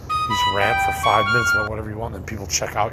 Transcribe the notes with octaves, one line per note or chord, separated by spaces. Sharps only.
D#6
B5
G5
C#6
F6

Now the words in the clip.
You just rant for five minutes about whatever you want, and then people check out